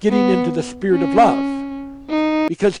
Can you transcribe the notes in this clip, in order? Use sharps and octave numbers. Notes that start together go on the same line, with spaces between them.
B3
C#4
D#4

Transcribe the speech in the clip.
getting into the spirit of love. Because